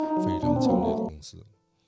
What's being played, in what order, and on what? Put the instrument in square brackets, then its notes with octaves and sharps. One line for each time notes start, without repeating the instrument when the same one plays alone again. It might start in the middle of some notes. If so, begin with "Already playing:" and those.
Already playing: [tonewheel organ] D#4
F#3
B2 D4
C4
B3
F#3 A#3
A3